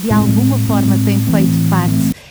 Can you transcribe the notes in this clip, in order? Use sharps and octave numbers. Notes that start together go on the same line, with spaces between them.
A2 G#3 C4
A2 G#3 C4
A2 E3 A3 C4
A2 E3 A3 C4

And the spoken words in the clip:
de alguma forma tem feito parte